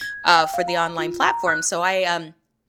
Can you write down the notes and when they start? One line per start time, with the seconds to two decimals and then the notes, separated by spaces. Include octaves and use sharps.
0.01 G#6
0.37 G5
0.54 F5
0.68 A#5
0.98 F4
1.25 A#5
1.47 F#6